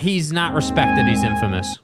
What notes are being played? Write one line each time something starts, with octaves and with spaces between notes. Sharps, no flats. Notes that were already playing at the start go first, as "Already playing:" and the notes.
D#2 G#2 C4
G#5